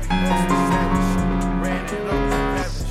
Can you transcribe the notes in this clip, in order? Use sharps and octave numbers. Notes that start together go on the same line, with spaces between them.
F#2 G#5
F3 A#5
C#3 C6
F#2 A#5
F#2 C#6
F3
C#3
F#2
C#2
G#3
C#3
C#2